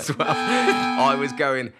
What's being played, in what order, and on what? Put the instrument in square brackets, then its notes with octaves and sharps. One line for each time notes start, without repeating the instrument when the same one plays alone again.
[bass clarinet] B3 [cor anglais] A4 [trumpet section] G5 [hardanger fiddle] G#5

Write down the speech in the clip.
as well. I was going